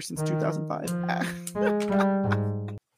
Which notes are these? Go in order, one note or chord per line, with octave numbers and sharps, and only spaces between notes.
D#3
F3
G#3
G3
G#2